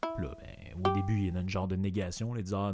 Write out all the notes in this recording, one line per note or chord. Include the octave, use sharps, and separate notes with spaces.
E4
G4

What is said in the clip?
Puis là, ben, au début, il y a une genre de négation, il dit Ah